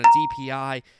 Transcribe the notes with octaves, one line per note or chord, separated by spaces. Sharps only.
A#5